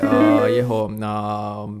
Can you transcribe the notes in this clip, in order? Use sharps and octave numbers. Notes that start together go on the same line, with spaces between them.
C#4
B3
D#4
D4
B3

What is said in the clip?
uh, jeho uh,